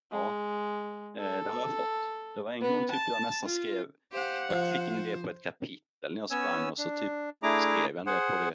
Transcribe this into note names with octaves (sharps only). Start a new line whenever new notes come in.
G#3
A4
B3
A5
F4
G4 C5 F5 F#5
F3 C5
B3 C#4 C#5 G#5 E6
D4
A3 D4 E4 G#4 A#5 D6
G#4 C5 F#5